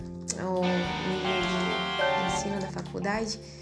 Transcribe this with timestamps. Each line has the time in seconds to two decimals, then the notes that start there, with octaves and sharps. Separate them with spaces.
0.63 B3 D4 A#4 D5 F#5 G5
1.25 F#3 A3 G4 F5 G5 C6
1.99 C#3 C#5 D5 G5 A5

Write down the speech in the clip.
o nível de ensino da faculdade.